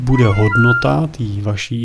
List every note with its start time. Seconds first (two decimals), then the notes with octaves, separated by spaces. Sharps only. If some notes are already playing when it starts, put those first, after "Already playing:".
0.12 B5
0.22 C#6
0.32 F5
0.42 B5
0.52 F6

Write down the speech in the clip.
bude hodnota té vaší